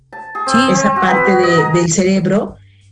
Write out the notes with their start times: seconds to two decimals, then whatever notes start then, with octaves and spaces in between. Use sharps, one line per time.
0.13 A5
0.35 G#4
0.46 C4
0.74 C4
0.96 F#4
1.09 B4
1.24 F#4
1.43 D#5
1.57 A#4